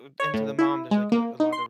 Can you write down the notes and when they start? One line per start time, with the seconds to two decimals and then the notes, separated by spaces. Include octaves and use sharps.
0.20 C#5
0.34 A2
0.59 E4
0.91 G#3
1.12 A#3
1.40 D#4
1.52 C6